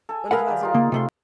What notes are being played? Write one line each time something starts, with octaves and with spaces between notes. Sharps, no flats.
A4 G#5
E4 G#4 A#4 B4 F5 F#5
D#3 D5
D#4 F4 D5
C#3 A#3
C3 A3 C6